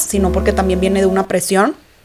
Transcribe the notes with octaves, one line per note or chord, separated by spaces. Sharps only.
D2
A3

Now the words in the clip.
sino porque también viene de una presión.